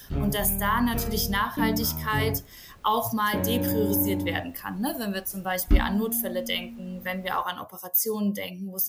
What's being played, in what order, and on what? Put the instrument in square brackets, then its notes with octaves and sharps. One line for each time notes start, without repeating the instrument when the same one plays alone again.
[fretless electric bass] D#1 D2 G#2 C#3
D#1 G3
D1 B1 A#3
G#1 F#3 A3 D4
D#2
A#1 F#2 C#3
[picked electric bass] F#2 A#2 [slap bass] F#3 [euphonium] D4
[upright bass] A#3 D#4